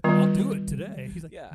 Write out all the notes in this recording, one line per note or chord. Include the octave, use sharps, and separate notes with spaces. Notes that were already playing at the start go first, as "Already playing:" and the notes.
D#3 G3 B3 F4